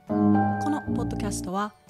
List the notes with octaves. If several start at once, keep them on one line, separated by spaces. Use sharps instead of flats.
G#2
G5
A#1